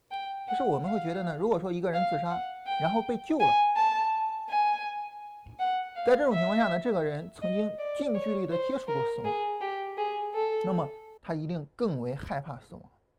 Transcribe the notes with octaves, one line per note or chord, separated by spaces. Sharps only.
G5
F#5
F5
F5
F#5
G5
G#5
A5
G#5
F#5
F5
E5
D#5
D5
C#5
C5
A#4
G#4
G4
G#4
A4